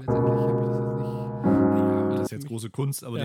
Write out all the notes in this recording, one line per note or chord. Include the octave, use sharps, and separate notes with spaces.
C#2 B2 A#3
G#2 F#3 C#4